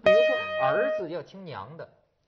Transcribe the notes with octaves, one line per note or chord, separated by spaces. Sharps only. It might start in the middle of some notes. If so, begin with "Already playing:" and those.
D#5